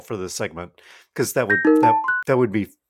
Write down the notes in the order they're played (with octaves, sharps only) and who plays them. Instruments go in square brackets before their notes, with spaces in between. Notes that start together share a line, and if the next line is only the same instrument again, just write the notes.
[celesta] G6 A#6
D#4 A#4
A5
C6 F#6